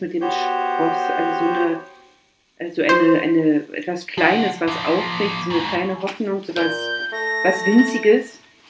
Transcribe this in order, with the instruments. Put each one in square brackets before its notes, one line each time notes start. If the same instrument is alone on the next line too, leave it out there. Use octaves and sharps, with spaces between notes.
[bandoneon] B3 F#4 G4 C5 C#5 G6
[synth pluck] C5
[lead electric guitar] F3 F#5
F3 A#3
G#2 B2
[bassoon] A#2 [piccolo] G6
[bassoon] A3 [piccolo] A#6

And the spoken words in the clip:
mit dem Spross, also so eine, also eine, eine etwas Kleines, was aufbricht, so eine kleine Hoffnung, so was, was Winziges.